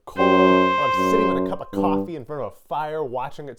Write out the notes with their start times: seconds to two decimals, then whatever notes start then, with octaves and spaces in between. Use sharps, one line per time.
0.17 F#2 C5
0.95 F#2
1.74 G2